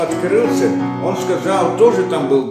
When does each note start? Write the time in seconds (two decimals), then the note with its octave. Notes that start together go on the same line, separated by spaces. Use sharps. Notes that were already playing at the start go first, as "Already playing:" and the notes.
0.09 F#3 E4
0.11 A#2
0.26 D4
0.44 B2 F#3 C#4
0.79 B2 F#3
1.14 B2 F#3
1.45 E4
1.49 B2 F#3 D4
1.85 B2 F#3 E4
1.97 G4
2.08 G4
2.20 C#3 E3 F#4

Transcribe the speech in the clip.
открылся, он сказал, тоже там был